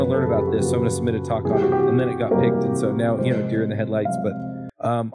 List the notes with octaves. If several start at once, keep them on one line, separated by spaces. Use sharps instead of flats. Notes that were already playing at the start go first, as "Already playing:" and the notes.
Already playing: F#2 C#3 F3 A#3 B4
A4
G#4
G4
F#4
F#2 C#3 F3 A#3 G4
C3 E3 G3 A#3 G#4
G4
F#4
G4
C3 E3 G3 A#3 A#4
C3 F3 G#3 C4 C5
C3 F3 G#3 C4 F5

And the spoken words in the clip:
to learn about this, so I'm going to submit a talk on it. And then it got picked, and so now you know, deer in the headlights. But um,